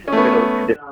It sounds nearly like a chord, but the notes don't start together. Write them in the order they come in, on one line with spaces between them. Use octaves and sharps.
C#4 A3 B3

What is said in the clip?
pero de,